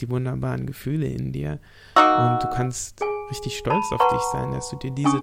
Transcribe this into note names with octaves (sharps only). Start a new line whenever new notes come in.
A#3 D#4 F#4 E6
G#4 G#5
A5 B5
B4 F#5 A5 A#5 C6 C#6
C#4 D4 G#5 C#6 D#6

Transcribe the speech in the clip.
die wunderbaren Gefühle in dir. Und du kannst richtig stolz auf dich sein, dass du dir diese